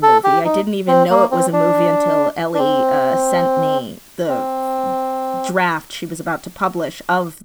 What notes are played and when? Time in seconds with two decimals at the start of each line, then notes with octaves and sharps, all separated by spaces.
0.03 A4
0.24 G4
0.45 D#4
0.88 C4
1.10 A#3
1.31 C4
1.53 D4
2.54 D4
2.58 C4
4.29 C4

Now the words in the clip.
movie. I didn't even know it was a movie until Ely uh, sent me the draft she was about to publish of